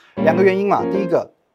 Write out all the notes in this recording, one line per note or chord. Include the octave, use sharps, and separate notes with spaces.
A#2 G3 A#3 C#4 C#5
C5
A#4
F3 A#3 C#4 A#4
C5